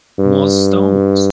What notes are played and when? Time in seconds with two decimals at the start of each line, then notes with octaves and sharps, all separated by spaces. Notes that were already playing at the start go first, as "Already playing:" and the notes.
0.19 G2